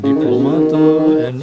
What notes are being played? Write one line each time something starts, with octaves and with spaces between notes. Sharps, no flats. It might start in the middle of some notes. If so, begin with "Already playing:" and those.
C#3
D#3
B2
C#3
D#3
D#3
D#3